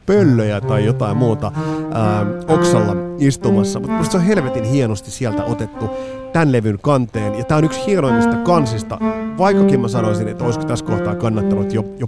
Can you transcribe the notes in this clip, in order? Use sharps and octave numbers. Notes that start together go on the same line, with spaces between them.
A#2
C3
D3
D#3
F3
F3
G3
A3
C4
D4
C4
C4
C4
A#3
A3
A3
G3
F3
D#3
F3
G3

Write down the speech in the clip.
pöllöjä tai jotain muuta ää, oksalla istumassa. Mutta musta se on helvetin hienosti sieltä otettu tämän levyn kanteen. Ja tää on yksi hienoimmista kansista vaikkakin mä sanoisin, että olisiko tässä kohtaa kannattanut jo, jo